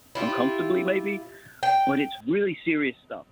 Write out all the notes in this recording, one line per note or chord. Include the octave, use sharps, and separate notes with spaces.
E4 F4 G4
G5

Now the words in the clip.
uncomfortably, maybe but it's really serious stuff.